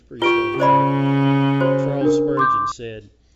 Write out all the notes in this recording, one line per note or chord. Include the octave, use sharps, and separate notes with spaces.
F4 G4 B4 C#6 D7 G7
C#3 C5 D5 B5
F#4 C5 C#5
D4 A#4
C6 D6 G6